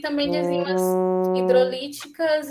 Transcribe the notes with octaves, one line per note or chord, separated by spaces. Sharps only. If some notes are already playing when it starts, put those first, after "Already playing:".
F3
F#3